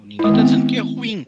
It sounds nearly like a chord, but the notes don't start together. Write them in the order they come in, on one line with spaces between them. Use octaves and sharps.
E4 G#3 D#3 B3 C4